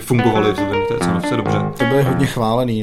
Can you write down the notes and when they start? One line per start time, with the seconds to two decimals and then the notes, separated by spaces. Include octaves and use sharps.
0.19 B3
0.35 F#3
0.58 D4
0.73 A#4
1.01 F2
1.24 D4
1.46 G#1
1.80 C#4
2.06 F2